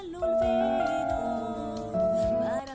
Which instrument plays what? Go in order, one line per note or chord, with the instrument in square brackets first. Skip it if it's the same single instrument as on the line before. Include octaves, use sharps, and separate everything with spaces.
[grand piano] A#3 [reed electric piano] E5
[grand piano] A#3 [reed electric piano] F#5
[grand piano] C#4 [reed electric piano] G5
[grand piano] C#4 [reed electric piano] F5
[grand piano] C#4
A#3
A2
D4
A2
[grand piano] F#3 [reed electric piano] E5
[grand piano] A2
B3